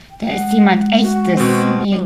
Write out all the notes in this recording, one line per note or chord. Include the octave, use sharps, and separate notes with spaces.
G5
G#3 F#5
F#4
B2 C4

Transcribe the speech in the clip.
Da ist jemand Echtes mir mhm.